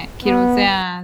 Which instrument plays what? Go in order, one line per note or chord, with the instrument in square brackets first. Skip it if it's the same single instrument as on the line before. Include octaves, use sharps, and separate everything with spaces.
[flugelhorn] B3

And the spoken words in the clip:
כאילו זה ה...